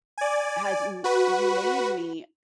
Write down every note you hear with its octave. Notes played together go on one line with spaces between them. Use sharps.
D5 G#5
F#4 B4